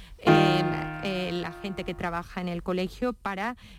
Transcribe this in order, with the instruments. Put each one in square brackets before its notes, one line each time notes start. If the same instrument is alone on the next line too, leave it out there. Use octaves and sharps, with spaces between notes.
[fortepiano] D#3 F4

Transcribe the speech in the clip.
eh, eh, la gente que trabaja en el colegio, para